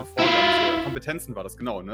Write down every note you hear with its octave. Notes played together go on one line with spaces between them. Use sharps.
E4 F4